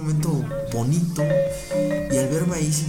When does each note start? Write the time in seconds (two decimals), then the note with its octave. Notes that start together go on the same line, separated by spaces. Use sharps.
0.10 D3 G3 A#3 D4
0.51 C#5
0.90 G3 C#4
1.19 D5
1.30 C#5
1.70 E3 G3 D4 C#5
1.91 D5
2.10 C#5
2.50 E3 G3 C#4